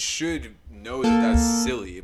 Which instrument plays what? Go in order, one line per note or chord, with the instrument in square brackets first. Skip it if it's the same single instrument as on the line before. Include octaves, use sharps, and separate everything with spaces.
[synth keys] A#3 A4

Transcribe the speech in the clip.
should know that that's silly,